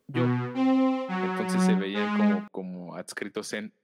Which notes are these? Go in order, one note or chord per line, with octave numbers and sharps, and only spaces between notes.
B2
C4
F#3
G#3